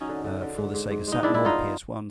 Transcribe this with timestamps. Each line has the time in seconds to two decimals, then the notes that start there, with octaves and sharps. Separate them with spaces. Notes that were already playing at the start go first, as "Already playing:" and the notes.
Already playing: F#3 C#4 D#4
0.09 D3
0.25 D3
0.41 D3
0.57 G#2
0.74 G#2
0.90 G#2
1.07 G#3 D#4
1.23 D#3 D4 E4
1.34 E4
1.40 B3
1.45 D#4 F4